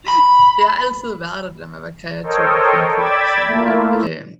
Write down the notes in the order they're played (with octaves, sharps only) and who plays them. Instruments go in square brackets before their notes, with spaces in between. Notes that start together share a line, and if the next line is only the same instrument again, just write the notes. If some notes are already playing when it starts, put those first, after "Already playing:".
[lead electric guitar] B5
[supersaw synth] A4 A#4 C5 C#5 D#5 G5
D5 G5 B5 E6 G#6 A6
A3 A#3 E4 F4